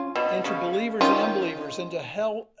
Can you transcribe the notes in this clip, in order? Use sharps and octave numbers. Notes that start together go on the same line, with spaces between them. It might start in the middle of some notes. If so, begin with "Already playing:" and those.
Already playing: C#4 F4
B2
C#3
D#3 C#4 F4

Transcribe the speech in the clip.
into believers and unbelievers, into hell,